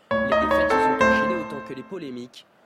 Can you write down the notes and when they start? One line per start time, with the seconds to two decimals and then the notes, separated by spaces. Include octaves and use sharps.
0.11 A2 C#5
0.32 D#5
0.42 D#4
0.51 C#5
0.70 C4 A4
1.00 A2 C5